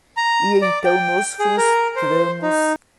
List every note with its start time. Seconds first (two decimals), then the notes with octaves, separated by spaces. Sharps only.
0.17 A#5
0.62 D5
0.85 G5
1.39 G#4
1.57 A#4
1.96 C5
2.42 D#4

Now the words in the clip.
e então nos frustramos